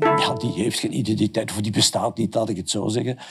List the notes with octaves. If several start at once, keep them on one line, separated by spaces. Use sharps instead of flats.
E4 A4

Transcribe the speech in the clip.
Ja, die heeft geen identiteit, of die bestaat niet, laat ik het zo zeggen.